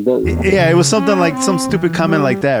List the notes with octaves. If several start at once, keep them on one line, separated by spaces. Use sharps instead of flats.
E2
C#3
C#4
C4
E3
G3